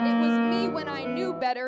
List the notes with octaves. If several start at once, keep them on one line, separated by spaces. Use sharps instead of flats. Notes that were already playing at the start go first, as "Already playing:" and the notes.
Already playing: B2 F#3 A#3
G2 D#3 F#3
G#2 E3 B3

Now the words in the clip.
It was me when I knew better.